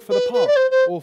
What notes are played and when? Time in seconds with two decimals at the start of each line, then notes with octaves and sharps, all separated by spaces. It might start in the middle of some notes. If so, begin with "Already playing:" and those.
0.11 B4
0.33 B4
0.47 D5
0.56 C5
0.71 C5